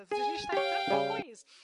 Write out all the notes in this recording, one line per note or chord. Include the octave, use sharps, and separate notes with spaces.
G#4 G#5
G4 C#5 F5 G5
C#3 G3